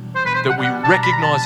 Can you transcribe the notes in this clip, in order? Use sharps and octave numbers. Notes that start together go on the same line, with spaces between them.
C5
B4
C5
F#5
F#5
A5
A#5
B5
A#5
A5